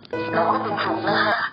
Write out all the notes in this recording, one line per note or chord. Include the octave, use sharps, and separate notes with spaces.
A2 B4
E3 A3
A2
E3 A3
A2 G4
E3 A3